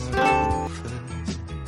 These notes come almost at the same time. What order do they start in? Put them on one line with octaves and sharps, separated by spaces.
G4 C4 D4 A4